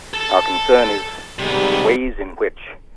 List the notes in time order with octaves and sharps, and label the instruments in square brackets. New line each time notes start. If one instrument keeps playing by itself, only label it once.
[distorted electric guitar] A4 A5
[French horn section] G#2 D#3 G3 [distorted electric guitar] C3 B3